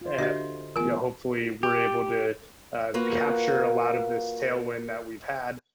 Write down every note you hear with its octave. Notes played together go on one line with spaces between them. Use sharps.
F4 C5
D3 D4 F#4 G4 D#5 E5
E3 A3 B3 F4 G#4 A#4 G#5
G4
A#3 F4 F#4 A#4 B4